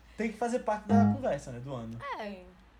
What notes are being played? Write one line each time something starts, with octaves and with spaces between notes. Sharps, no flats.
G#2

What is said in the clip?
Tem que fazer parte da conversa, né, do ano. É.